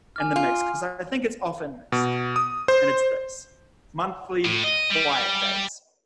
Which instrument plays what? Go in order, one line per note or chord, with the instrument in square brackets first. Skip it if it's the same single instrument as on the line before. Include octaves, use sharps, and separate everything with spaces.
[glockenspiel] G#5 D6 F6
[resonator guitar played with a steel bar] F4
[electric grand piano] B2
D#6
C5
[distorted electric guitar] A2
D#5
G3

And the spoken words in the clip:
in the mix because I think it's often missed. And it's this monthly quiet days.